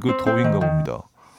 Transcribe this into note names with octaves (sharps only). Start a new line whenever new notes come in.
C4
C4
D#3
D#3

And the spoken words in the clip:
그 더위인가 봅니다.